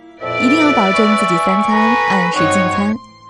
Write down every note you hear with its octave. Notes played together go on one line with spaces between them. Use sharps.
F2 A#2 B4 D5 E5
G#5 C#6
A4 B4 A#5
G2 C4 D#4 F#4 C#5 F#5 C#6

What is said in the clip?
一定要保证自己三餐按时进餐，